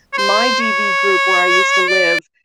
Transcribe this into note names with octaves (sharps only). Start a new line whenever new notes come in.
C#5
C5
C#5
D5